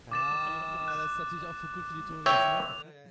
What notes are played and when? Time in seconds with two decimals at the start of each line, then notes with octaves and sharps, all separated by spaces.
0.11 D6 A6 E7
0.88 F#6
2.26 C#5 E5 G5 F7